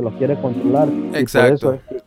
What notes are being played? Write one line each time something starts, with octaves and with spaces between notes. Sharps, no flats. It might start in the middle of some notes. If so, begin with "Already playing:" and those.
Already playing: A2 F#3 A#3 D#4
C4
C#4
C#4
D4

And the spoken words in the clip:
los quiere controlar. Exacto.